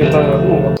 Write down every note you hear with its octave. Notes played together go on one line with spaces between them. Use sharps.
D2 C3 F3 A3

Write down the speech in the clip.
это ну вот